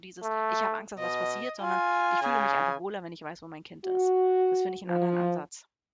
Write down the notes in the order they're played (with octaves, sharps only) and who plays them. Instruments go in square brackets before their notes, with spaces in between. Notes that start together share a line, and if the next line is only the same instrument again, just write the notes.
[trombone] A3
[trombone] B2 [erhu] D#5
[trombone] F4 [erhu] G#5
[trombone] C#3
[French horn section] F#4
F3